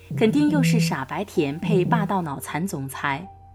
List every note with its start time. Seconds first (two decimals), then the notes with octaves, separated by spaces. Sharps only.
0.11 C3
0.29 D3
0.48 E3
1.62 E3
1.74 D3
1.85 E3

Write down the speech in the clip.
肯定又是傻白甜配霸道脑残总裁。